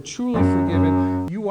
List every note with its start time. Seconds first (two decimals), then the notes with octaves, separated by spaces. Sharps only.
0.34 F#2
0.71 F#2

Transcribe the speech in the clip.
truly forgiven, you